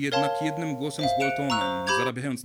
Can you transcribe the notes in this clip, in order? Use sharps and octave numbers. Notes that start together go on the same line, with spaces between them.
A#4 C#5 F5 A5 C6
C5 E5 F5
F#6 C#7 D7 E7 F7
A#5 C#6 E6 F#6
C5
G4 B5 D6 G6 G#6 F7